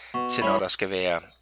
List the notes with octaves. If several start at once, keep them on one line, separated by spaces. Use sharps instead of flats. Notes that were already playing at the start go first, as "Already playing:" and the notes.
B2 C#6
G3 C#4 E4 B5